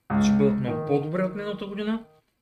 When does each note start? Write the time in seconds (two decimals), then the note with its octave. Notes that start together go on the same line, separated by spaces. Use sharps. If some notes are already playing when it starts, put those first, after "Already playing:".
0.10 C#2
0.68 D#3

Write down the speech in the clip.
ще бъдат много по-добре от миналата година.